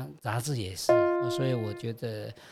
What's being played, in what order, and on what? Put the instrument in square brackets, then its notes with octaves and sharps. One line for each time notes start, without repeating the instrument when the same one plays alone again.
[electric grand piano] F4 [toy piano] D#5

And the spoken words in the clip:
杂志也是啊，所以我觉得